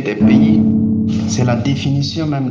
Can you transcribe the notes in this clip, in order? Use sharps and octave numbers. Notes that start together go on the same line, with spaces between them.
F#1 G#2 A3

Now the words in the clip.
des pays, c'est la définition même